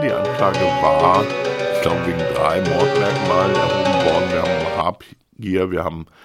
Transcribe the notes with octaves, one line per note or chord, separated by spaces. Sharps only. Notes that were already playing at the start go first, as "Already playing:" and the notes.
Already playing: D4
C#3
B2
B2
F#3 C#4
F#3
F#3
C#3
F#3 B3
F#3 B3
G3 B3
G3
G3
B2
B2
F#3
F#3
F#3
C#3 G4
C#3 G4
C#3 G4
A#4
C#3
G4
F#3 F#4
B2
F#3 D4
F#3
F#3 C#4
B3
F#3 A#3
B3
F#3
F#3
G3 A#3
G3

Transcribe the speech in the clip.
Die Anklage war, ich glaube, wegen drei Mordmerkmalen erhoben worden. Wir haben Habgier, wir haben